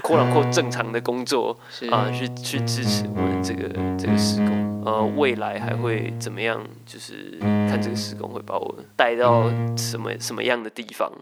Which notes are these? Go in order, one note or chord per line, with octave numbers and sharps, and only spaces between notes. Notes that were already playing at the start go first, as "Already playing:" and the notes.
B2
B2
A#2
G#2
F#2
F#2
G#2
G#2
G#2
A#2
G#2
A#2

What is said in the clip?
扩朗扩正常的工作 是啊、去去支持我们这个这个施工。呃，未来还会怎么样？就是看这个施工会把我带到什么什么样的地方。